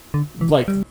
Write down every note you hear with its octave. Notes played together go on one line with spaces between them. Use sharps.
D3
E3
G3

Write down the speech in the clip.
like